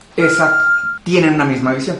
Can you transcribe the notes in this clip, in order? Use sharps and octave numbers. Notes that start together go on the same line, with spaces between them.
F6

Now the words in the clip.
Exacto, tienen una misma visión.